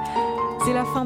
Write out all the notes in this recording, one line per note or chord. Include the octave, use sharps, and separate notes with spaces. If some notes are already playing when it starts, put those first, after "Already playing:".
Already playing: D2 A5
A#3 A#5
C6
D3 C#6